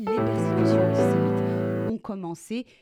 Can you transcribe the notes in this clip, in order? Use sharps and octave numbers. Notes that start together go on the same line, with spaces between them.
A4
A2 E4 G4
E3
E4
F#4
A2 C#4 E4
A3 C#4
A2
C#4
E3 G3 B3